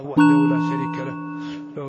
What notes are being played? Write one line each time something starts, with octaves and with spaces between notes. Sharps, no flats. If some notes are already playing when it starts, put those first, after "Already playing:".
E3 D4 A#5 C#6 F#6 E7